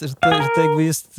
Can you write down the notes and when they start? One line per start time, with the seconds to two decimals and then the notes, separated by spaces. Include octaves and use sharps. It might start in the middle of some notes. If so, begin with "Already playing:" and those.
0.23 F5
0.32 G#4
0.40 A#4